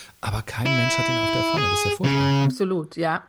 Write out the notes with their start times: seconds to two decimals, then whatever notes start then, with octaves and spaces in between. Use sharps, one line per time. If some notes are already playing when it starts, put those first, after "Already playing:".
0.66 E4
1.58 G#4
2.04 C#3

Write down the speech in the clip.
aber kein Mensch hat ihn auf der Pfanne. Das ist ja furchtbar. Absolut, ja.